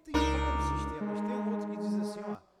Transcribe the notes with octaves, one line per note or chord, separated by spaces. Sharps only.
C#2 D4 D#4 A#4
G#3